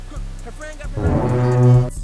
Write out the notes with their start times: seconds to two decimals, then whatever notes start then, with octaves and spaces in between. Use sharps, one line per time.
0.97 G#2
1.03 E2
1.09 D3
1.15 A2
1.20 B2